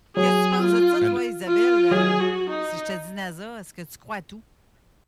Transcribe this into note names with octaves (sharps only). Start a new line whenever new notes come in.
F#3 G#4
F4
F4
F#3 G#4
F#4
D#4